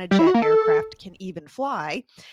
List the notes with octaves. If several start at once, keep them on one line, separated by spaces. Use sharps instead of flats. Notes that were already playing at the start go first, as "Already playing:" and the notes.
G3
E4
F#4
A#3
A4